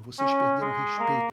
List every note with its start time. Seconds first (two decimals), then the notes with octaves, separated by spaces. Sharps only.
0.19 C#4
0.61 G#3
1.00 A#3